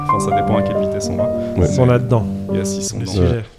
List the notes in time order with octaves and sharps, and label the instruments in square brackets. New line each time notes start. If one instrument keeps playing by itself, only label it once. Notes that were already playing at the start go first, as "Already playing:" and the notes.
Already playing: [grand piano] D3 D6
C6
G3
F5
G2
D5
G3 D#5
A#3
D#5
A#2
D3 D5
G3
G2
G3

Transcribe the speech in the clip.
Enfin, ça dépend à quelle vitesse on va. Ouais. Ils sont là-dedans. Yes, ils sont Le dans sujet.